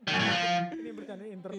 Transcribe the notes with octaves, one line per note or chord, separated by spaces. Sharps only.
D#3
F#2
A2
G2
F3